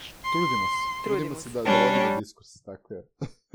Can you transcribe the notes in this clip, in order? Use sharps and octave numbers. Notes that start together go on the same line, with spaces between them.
C6
G3 C#4 D4